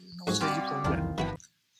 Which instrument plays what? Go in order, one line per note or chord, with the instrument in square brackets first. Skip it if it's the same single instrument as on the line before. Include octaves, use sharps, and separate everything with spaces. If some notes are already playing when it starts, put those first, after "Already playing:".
[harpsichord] F2 G#2 [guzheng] F#4 G#5
[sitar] B2 F#4 D5 [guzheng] G3 C4 F4 [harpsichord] G#5
[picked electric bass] C2 F2 E3 [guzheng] D#3 F4 [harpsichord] D4
[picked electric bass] G1 [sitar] D#2 [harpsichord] E3 F#4 G5 [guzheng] B4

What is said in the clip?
não sei de quando é.